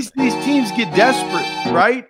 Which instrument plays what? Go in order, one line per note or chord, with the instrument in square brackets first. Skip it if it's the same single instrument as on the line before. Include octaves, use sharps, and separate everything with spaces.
[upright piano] D#3 F#3 A#3 [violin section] G5 A5
[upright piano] D#3 F#3 A#3 [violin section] F#5 G#5
[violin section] G5 A5
[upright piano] B2 F#3 A#3